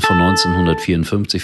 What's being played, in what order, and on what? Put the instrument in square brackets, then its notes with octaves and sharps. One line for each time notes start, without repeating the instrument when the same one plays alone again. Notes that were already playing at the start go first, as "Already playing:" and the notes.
[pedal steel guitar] A4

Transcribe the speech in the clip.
von 1954